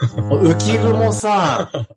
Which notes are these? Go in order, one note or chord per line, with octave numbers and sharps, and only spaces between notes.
G#2